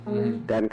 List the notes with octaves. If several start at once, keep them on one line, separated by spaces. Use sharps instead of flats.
G#3
A#3